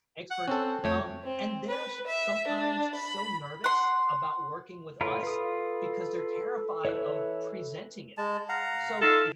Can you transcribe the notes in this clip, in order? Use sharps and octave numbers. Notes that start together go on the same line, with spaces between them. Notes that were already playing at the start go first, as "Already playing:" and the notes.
F#5
C4 C#4 A4
F2 A3 C#5 G5
C4
B4
E5
D4
B5
F#5 C6
A2 F4 A#4 B4
F4 A4 B4 D#6
E3 C#5 E5 F#6
G#3 A5
F5 F#5 A#5
D#4 F4 A4 E5